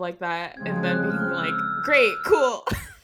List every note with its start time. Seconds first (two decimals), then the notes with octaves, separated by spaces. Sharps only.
0.56 C#3 F3 G#3 C4 G#6
0.84 F#6
1.11 F6
1.32 F6
1.39 E6
2.21 F6